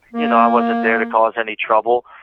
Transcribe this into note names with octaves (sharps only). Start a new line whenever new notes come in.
A#3